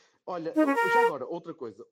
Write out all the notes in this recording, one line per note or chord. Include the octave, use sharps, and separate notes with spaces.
D#4
C#4
A#4